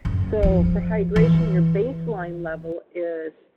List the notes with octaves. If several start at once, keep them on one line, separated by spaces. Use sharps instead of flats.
F#1
F3
E3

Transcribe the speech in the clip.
So for hydration, your baseline level is